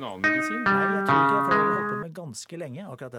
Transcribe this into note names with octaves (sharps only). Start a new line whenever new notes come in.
D#4
G3
C#3
G#3